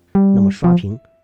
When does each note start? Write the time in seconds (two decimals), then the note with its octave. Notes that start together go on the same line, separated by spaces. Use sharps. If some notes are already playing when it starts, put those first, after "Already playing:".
0.15 G3
0.64 F3